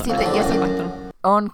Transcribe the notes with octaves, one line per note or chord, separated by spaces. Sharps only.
F2
A2
D3
A2
F#2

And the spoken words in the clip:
on sitten, nyt ja sit, On